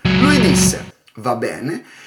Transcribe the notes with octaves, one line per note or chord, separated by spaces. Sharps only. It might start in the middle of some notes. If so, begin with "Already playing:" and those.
C#2 F#3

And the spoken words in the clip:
Lui disse, va bene,